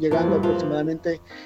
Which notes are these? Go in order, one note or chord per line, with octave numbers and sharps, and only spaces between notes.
F2 E3 F3 A#3 F4
G2 G3
F2 E3 F3 A#3 F4
F3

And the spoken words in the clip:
llegando aproximadamente